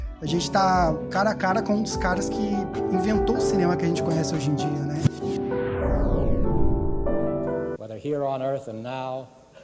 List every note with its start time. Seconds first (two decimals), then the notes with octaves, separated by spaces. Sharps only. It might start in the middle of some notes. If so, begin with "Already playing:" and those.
0.25 D2 C#3 F#3 A3 C#4
0.57 C#5
0.87 F#2 C#3 F#3 B3 B4
1.49 C#2 C#3 G3 B3 G4
1.91 A4
2.11 A2 G3 C#4 B4
2.32 G4
2.53 F#4
2.73 E2 B2 A3 G4
2.94 F#4
3.14 G4
3.34 F#2 D3 A3 C#4 G4
3.96 F#2 C#3 G3 C#4
4.58 E2 D3 F#3 F#4
5.20 C#2 B2 G3 C#4 G4
5.51 B4
5.82 C#2 C#3 G3 C#4 D5
6.06 B4
6.12 C#5
6.44 C#2 C#3 E3 G3 A4
7.06 E2 D3 G3 D5
7.26 E5
7.47 B4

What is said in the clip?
a gente tá cara a cara com um dos caras que inventou o cinema que a gente conhece hoje em dia, né? Whether here on earth and now,